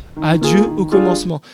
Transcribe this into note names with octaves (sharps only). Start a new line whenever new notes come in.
D#3
A#3 F4 G#4
D#3
G3 D4 F4 G#4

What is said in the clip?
à Dieu au commencement.